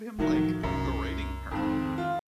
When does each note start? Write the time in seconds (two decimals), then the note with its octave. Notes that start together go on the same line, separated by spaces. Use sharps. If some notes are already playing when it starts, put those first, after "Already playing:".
0.19 A2 D#3 F3 F#3
0.63 C2 F#2
1.51 F2 G#2 D#3 C4
1.98 F4